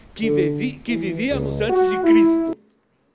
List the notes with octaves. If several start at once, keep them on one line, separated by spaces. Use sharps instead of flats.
D3
E3
C#2
F#4
E4